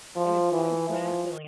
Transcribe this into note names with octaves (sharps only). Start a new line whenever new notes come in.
F3
E3
F3